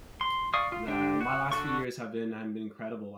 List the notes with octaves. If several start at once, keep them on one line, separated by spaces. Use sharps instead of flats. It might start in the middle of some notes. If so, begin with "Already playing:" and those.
C6
D5 F5 C#6 D#6
F4
D3 D4 G4 G5
F#4 F#5
D3 F#4 A4 C#6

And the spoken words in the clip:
the my last few years have been have been incredible.